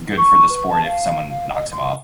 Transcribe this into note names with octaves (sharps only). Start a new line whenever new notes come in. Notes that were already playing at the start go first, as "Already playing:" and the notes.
C#6
B4
A5
F5
F5
D#5
C6